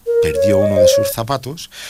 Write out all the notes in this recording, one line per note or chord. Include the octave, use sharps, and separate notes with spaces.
A#4
C#5
D#5
C5
C#5